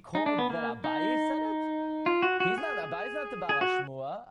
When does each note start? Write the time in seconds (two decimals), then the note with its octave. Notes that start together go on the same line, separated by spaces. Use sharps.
0.15 D#4
0.26 D4
0.39 B3
0.50 A#3
0.84 D#4
2.06 F4
2.22 F#4
2.40 F#4
2.58 G#4
2.83 G#4
3.49 G#4
3.61 F#4